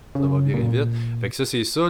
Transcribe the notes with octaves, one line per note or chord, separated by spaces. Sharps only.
C#3
A#2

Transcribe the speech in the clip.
Ça va virer vite. Fait que ça, c'est ça.